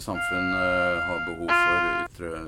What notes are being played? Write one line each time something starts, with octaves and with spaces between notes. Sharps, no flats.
F5
F4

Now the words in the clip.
samfunn øh, har behov for ytre